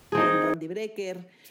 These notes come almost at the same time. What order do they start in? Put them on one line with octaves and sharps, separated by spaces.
G#4 C4 D#4